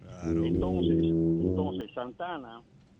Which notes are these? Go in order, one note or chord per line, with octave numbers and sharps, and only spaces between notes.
E2
F#2
E2
F#2